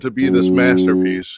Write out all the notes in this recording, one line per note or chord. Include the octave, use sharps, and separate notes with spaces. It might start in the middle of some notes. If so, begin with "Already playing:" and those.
F#2